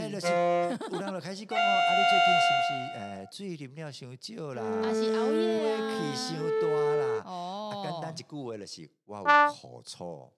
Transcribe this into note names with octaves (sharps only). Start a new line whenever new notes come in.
F3
F5 F#5
A3
A4
D4